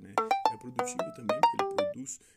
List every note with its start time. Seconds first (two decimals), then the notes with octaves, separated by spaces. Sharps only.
0.18 A3
0.31 G5
0.45 A5
0.79 B3
0.99 E5
1.29 D#5
1.43 A#5
1.59 G4
1.78 D5